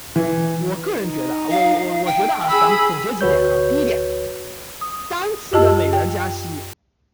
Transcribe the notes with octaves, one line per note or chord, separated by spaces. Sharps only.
E3
D#4
F5
G5
G#4 B5 E6
D2 F#4 B4 C#5 G6
D#6
F#2 F4 G4 D#5 A5 E6
G5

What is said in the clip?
我个人觉得啊，我我我觉得啊，咱们总结几点啊。第一点，单次的美元加息，